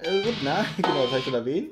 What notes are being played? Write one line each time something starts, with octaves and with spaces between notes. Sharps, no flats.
G5
D#3 A3
D2 F#3 C6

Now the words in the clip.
Äh, na, genau, das habe ich schon erwähnt.